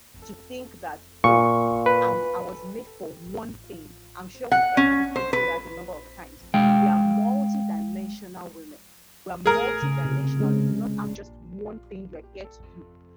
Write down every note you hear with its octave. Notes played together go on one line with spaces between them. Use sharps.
A#2 C#6
B4
F#5
C#4
C5
B4
G#3 F5 G5
A3 G#4 A#4
C#3
C3
G#3 C#4